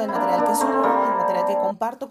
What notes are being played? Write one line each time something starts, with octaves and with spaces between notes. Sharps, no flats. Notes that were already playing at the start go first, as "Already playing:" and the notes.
Already playing: C4
E4
A#3 D4
A#3 D4
A3 C4
C4
G3 A#3